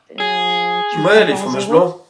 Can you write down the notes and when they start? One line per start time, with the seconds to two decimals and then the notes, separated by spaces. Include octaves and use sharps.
0.20 G#4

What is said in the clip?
Euh, ouais, les fromages blancs.